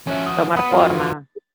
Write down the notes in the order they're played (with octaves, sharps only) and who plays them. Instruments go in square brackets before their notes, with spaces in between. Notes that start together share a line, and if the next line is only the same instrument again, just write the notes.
[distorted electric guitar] F3 F#4 [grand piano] C#4 E5
[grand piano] D#6
[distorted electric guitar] B3 [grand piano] F#5 B5 D#6
[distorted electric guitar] F2 E3 [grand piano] F4 F#4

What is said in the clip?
tomar forma.